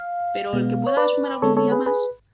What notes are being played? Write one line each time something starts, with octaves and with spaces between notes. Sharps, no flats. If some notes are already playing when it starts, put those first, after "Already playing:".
Already playing: F5
B2 G#3 B3
C#5
B4 D5
D3 G#3 B3 A4 C#5
A4 C#5
G#4 B4
G#4 B4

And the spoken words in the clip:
Pero el que pueda asumir algún día más,